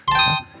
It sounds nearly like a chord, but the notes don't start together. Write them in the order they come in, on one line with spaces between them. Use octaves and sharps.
C6 A5 G5 D#6